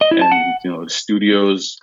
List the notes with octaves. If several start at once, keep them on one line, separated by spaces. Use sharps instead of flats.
D#5
E4
A5
F#5